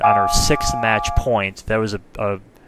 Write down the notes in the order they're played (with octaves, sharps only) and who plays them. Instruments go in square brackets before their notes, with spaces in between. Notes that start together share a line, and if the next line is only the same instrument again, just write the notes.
[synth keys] F5 G#5 D6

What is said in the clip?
on her sixth match point. That was a, a